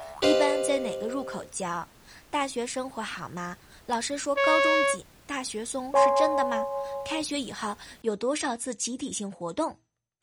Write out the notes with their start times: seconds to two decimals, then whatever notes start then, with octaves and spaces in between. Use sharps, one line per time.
0.22 G4 B4 C5 D#5 F5
4.37 C#5
5.94 C#5 G#5 C6